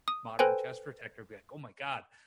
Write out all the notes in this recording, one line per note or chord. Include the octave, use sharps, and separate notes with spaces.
D#6
A4 B4 C5 G5 G#5